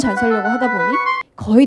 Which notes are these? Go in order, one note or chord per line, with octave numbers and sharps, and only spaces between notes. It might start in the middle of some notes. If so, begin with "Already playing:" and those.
B4
F#5
A4
F#5
B4
B4
C#6
C6